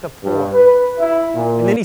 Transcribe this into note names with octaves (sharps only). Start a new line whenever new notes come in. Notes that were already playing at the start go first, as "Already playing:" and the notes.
G2
B4
E4
A#2